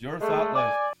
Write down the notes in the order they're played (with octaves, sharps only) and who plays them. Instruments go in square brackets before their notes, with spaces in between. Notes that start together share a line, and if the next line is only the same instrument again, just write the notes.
[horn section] G#3 A3
D5 G#5